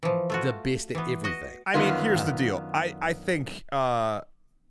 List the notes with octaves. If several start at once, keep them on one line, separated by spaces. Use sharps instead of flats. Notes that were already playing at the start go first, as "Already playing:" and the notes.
E3 F3
A3 F4 F#4
E3 B3
F#4 D#5
F#2 D3 D#3 B3 F4